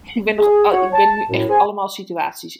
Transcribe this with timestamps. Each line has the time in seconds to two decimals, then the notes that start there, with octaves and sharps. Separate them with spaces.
0.38 G#4
0.72 F#4 C#5
0.93 A5
1.30 F#2 A2
1.49 C4 G#4 G#5